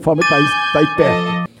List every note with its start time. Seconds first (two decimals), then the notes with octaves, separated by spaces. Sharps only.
0.21 G#5 D6 G6 A6 D#7
0.99 F3 A4 D#5 D6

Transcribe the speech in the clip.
forma está aí, está aí perto.